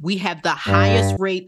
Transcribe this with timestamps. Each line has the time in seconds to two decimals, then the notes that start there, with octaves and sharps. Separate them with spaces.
0.67 G2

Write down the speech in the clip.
We have the highest rate